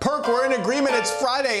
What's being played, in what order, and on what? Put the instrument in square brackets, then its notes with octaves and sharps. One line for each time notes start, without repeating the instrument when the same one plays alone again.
[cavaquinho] C5 F5 B5 D6
A4 D5 F5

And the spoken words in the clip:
Perk, we're in agreement. It's Friday.